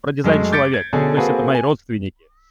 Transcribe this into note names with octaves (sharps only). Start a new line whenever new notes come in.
F#2 G#3 A3
D6 G6 A6 B6 C#7 D7
G#6
B2 D3 C#4 G#4
A#3 C4 F#4 G#4 A4 B4
G#5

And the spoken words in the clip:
про дизайн человека. То есть это мои родственники.